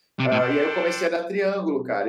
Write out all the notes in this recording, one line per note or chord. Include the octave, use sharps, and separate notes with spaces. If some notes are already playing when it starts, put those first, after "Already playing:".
C3 D4 A4 C5 G5
A2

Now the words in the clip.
Uh, e aí eu comecei a dar triângulo, cara.